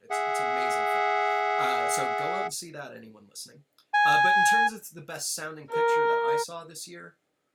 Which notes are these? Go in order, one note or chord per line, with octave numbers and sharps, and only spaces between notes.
G#4 E5 F#5
G#5
A#4